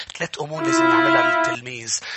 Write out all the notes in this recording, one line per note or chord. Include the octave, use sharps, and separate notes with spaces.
E4 F4